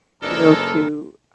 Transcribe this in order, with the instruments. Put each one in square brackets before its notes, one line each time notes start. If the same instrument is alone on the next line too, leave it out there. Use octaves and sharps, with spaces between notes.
[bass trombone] F#1 [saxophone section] G#3 C4 D4 [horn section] B3 D#4 A4 [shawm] A#4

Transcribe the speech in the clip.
you know, to